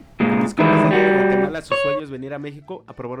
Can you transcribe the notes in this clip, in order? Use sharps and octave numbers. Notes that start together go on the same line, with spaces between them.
A#2 G#3
D#3 E3 G3 G#3 E4
G3 F#4
C#5